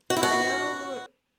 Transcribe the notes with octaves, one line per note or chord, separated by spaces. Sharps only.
F#4
E4
F#4